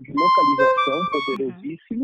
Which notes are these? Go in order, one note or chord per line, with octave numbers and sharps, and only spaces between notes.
C6
C5
D6
D6
C#6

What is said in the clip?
de localização poderosíssimo,